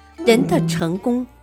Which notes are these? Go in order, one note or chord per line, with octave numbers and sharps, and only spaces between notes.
E4
F#4
G3
E3